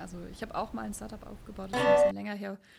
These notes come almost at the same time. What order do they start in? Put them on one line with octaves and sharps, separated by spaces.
B3 C#3 D4